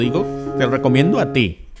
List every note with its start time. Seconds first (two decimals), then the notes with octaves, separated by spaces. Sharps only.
0.03 C#3
0.46 C#3
0.88 C#3